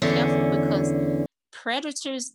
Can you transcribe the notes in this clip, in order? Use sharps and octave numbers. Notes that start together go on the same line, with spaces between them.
E2 D3 C#4